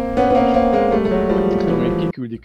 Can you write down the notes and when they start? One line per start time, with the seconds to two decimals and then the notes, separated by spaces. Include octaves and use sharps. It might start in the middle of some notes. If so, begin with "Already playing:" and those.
Already playing: A#3 C4
0.17 B3 C#4
0.30 B3
0.35 A#3 C4
0.54 A#3 C4
0.73 G#3 A#3
0.91 G3 A3
1.05 A3
1.11 F#3 G#3
1.29 F3 G3
1.49 F3
1.67 E3
1.85 F3